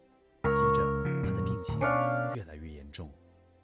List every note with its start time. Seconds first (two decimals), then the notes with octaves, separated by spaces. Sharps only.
0.44 C#2 A#4 C#5 E6
1.05 C#3 F3
1.22 D#1 F#2 G3
1.68 D1
1.81 B2 C#4 D4 F5